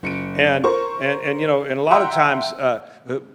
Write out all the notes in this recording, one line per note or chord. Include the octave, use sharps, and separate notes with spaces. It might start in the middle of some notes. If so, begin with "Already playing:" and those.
F#1 C#7 D7
A#4 C5 C#6
E5 F#5 G5 A#5 C6 E6